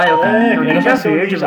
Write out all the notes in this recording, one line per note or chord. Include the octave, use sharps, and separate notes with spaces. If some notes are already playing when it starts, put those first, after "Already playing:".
A#5
A#3
C4
C#4